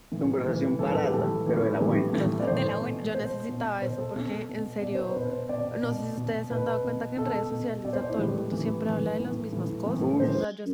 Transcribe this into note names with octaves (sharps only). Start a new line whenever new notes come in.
A2 E3
A2 E3
A2 E3 A4
B4
A4
G4
A2 E3 A4
A2 E3
A2 E3 G4
A2 E3
D5
A2 E3 C5
B2
B2 C5
B2
B2 C5
A4
B2 A4
B2
B2 D5
C5
B4
B2
C5
B2 D5
B2
B2
B2 B4
B2
B2 A4
B2
B2 D5
C5
D5
E4
A2 E3 G4
A2 E3
A2 E3 B4
A2 E3
A2 E3
A2 E3
A2 E3 C5